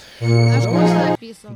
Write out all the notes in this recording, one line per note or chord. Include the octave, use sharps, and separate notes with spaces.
A#2 C#7
F3 D#4 G#4